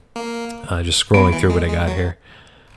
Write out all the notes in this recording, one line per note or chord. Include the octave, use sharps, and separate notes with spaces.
A#3
F#3 B3
E3
G#3
G#3
F#3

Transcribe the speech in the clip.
Uh, just scrolling through what I got here.